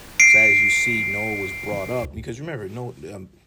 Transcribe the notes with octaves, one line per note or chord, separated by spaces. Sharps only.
C7 D7